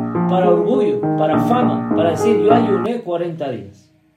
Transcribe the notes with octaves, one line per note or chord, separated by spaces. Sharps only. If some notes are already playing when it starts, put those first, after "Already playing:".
Already playing: A#1
F3
G#3
G#3
D#3
A#1
A#1
G#2
G#4
A#1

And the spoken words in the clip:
para orgullo, para fama, para decir yo ayuné 40 días.